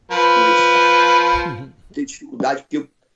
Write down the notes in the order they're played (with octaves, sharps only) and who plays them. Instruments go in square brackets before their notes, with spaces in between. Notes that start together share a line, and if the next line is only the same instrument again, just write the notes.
[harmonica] F3 B4